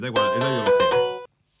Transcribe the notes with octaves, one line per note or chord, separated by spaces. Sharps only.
C3 C5
A3
C3 B4
C5
F#3 B4